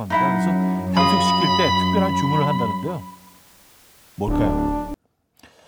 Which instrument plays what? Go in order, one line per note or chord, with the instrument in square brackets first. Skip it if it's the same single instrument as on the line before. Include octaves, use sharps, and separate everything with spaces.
[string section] F#2 [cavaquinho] D#4 E4 F#5
[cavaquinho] F4 G#4 D#5 [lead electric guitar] B5
[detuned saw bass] D1 [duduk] D4